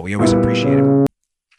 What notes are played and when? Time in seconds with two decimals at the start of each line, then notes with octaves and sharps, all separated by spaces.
0.19 A#2 G3 B3 E4
0.63 C#3